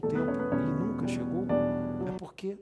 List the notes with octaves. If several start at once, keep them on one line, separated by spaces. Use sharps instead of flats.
E2 B2 G3 A3 A4
B3 B4
C#4 C#5
B3 B4
E2 B2 G3 C#4 C#5
E2 B2 G3
E2 B2 G3 D4 D5
F#3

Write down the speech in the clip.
tempo e nunca chegou, é porque